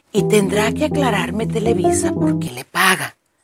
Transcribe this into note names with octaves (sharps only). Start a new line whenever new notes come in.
E3 G4
F2
G#4
F2
E3 G4
E2
E3
G2 F4
F4
G2
E4
E3
D#4